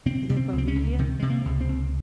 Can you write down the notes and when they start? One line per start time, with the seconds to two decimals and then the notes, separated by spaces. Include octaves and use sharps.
0.06 C3 C4
0.30 C3
0.37 C4
0.53 C#2
0.58 C4
0.68 C#4
0.76 C#2
0.99 C3 D#3
1.19 C3 G#3
1.30 A#3
1.45 C#2
1.61 C4
1.69 C#2